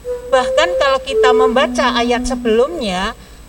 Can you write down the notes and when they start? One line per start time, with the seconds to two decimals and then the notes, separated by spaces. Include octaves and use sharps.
0.06 B4
0.30 C5
1.11 A4
1.53 B3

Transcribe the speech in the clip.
bahkan kalau kita membaca ayat sebelumnya